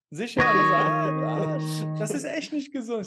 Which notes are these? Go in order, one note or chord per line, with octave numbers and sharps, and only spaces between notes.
D#3 C#5 D#5 C#6